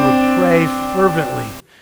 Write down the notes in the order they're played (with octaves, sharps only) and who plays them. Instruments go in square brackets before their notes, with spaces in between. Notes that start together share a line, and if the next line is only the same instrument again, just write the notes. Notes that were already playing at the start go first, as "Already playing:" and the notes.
Already playing: [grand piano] C4 D4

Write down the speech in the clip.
would pray fervently